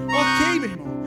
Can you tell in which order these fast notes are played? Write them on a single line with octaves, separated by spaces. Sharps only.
A#5 C#6 D#6 F#6 G6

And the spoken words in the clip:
Ok, meu irmão.